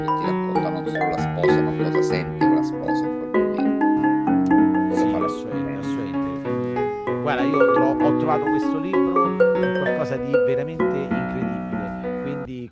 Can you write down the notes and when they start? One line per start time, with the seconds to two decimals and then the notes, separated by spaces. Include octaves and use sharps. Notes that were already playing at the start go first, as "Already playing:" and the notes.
Already playing: D#3
0.08 B5
0.24 F#3
0.55 D#3 G#5
0.86 D#3
0.95 D#5
1.01 F#5
1.18 D#2
1.43 F#4
1.48 D#2 D#4
1.79 D#3
1.95 F#4
2.10 D#2
2.41 C#3 D#4
2.73 B3
2.88 D#4
3.04 B3
3.34 G#3 F#4
3.58 C#4
3.65 G#3
3.81 D#4
3.97 C#3
4.04 D#4
4.27 F#2 C#4
4.51 D#4
4.58 F#2
4.74 D#4
4.90 B3
4.97 D#4
5.21 B3 G#4
5.52 C#3
5.83 C#3
6.14 C#4
6.45 B2
6.76 G#4
7.07 B2 F#4
7.38 C#4
7.54 G#4
7.60 B4
7.69 B2 G#4
7.76 D#4
8.00 B2 D#4
8.31 G#4
8.47 D#4
8.62 C#4
8.93 C#4 F#4
9.16 G#4
9.24 F#3
9.40 B4
9.55 F#3
9.63 C#5
9.75 C#5
9.86 B3 D#5
10.17 B3
10.34 B4
10.48 B3
10.79 B1 F#4
11.11 B1
11.41 B1
11.73 B1
12.04 B3